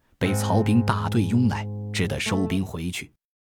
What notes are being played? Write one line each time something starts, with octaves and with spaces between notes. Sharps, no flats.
G#2 C4
A3